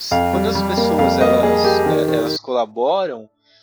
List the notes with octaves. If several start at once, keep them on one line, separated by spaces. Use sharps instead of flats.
F2 F5
G3
G3
A#3
F2 F5
A#3 D#5
A#3 G#4
A#3 G4
D#3
D#3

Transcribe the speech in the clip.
Se, quando as pessoas elas, é, elas colaboram,